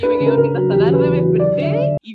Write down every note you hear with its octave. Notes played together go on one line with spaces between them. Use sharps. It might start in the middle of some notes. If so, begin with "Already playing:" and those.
D4 B4
B4
C#3
A#4
C#3 A#4
F#3
E2 G4
C#3
B4
E2
F#3
F#3 D5
D3
E5
D3 D5